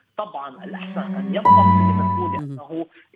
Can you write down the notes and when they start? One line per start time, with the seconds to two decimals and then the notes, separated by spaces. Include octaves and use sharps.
0.58 F#3 G3
1.45 G2 F#3 A3 B5